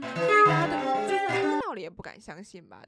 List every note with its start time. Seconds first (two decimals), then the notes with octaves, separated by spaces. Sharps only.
0.02 A2
0.16 E3
0.28 G#4
0.45 D3
0.63 G2
0.79 C4
0.95 G#3
1.08 G4
1.29 A#2
1.42 D4